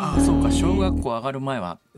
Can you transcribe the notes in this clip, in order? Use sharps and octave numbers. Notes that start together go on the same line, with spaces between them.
D#1 C#4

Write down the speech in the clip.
あそうか。小学校上がる前は